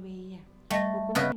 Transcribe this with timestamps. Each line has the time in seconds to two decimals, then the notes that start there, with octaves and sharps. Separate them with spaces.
0.70 G3 A3 D#5 A#6
1.15 C#3 B4 D#5 F#5